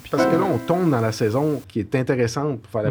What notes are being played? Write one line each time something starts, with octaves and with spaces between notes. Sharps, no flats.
C4 E4 C5 E5 F#5